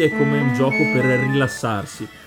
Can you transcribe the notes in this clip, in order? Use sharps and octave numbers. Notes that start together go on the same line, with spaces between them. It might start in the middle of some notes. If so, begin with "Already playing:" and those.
Already playing: B6
A3
B3
A3 C#7
G#3 B6
A6